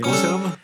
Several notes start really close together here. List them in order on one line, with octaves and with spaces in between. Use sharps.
C#4 G3 A4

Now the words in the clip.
¿Cómo se llama?